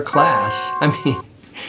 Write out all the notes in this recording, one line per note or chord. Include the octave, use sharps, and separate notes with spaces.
F#4 C5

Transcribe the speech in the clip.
class. I mean,